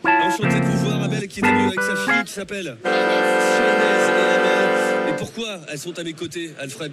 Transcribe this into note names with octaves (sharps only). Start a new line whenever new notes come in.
E4 F4 C#5 A5
C#3 F3 A3 A#3 C4
G2 B3 G#4 A#4 B4 A5
G3 B4
C4 G#4 C#5 F5
F3 G3 B3 D4 A4 C5